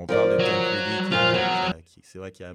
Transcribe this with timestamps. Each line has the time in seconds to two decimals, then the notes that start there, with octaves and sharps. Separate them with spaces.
0.09 F3 A#4 D5
0.39 F#3
1.12 A#2 F3 F4
1.34 F#3 B3